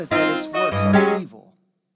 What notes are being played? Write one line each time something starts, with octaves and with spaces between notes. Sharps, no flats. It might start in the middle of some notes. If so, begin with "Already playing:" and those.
C4 D#4 F4
F#4 D#5
G2 E3 D#5
F#3 G#3 C#4 G4